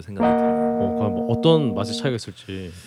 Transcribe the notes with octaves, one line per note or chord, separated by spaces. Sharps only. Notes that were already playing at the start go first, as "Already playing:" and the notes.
A#3 A#4 D#5 F#5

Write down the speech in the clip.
생각이 들어요. 어, 과연 뭐 어떤 맛의 차이가 있을지.